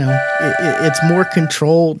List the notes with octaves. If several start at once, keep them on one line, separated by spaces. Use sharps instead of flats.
D5 E5 G5 F#6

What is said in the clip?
know, it, it- it's more controlled